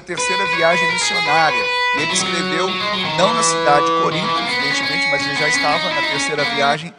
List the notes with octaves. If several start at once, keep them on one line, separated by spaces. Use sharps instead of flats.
B4
B4
C#5
B4
A#4
G#4
G#4
B4
C#5
B4
B4
E4
F#3
F#3
F#3
G#3
F#3
D#3
E3
D#3
E3
A#3
B3
B3
C#4
C#4
C#4
B3
C#4
D#4
E4
D#4
C#4
B3
A#3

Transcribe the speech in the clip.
terceira viagem missionária. E ele escreveu não na cidade de Corinto, evidentemente, mas ele já estava na terceira viagem